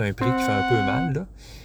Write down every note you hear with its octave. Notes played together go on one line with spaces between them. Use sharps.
C4 F#5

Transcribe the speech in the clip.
un prix qui fait un peu mal.